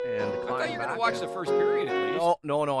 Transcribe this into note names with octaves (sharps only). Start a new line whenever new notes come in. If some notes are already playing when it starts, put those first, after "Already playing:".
Already playing: B4
D#2 D#3 F#3 B3 D#4
C#2 B2 A#3
D#2 D#3 A#3 C#4 F#4
C#2 C#3 F#3 A#3 G#4
D#3 A#3 C#4 F#4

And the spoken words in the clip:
and I thought you were going to watch the first period at least. No, no, no.